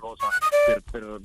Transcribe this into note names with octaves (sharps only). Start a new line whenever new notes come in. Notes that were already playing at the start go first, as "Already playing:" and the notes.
C#6
F#6
D#6
D5